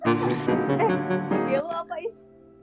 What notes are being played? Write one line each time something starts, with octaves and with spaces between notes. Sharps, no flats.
A#2 D3
B2
B2 F#3 A#3 D#4 G#4
C#3
D3 F#3
F#3
F#3 G3 A#3 D#4 G#4